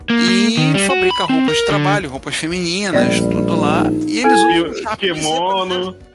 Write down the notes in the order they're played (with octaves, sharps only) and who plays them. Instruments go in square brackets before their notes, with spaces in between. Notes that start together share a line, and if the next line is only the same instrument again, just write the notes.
[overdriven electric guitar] A#3
A#3
D#3
G3
F#4
B5
C4
A#4
D3
[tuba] A#1 [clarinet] G3 [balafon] B3 D5 D#5
[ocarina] D#4
[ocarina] E4 [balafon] A4 [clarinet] G#5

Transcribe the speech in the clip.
e fabrica roupas de trabalho, roupas femininas, tudo lá. E eles usam E um kimono,